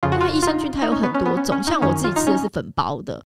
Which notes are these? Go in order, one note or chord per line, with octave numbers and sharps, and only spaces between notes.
F2 C#3 F4
F#4
F4
F4
D#4
D#4
C#4
B3
C#4
B3
C#4
C#4
D#4
F#2 D#3 C#4
F4
D#4
C#4